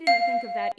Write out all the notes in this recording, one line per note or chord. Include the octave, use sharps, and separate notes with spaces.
F5